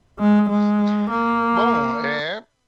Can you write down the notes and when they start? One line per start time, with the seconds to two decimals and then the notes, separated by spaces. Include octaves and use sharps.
0.20 G#3
0.49 G#3
1.10 A#3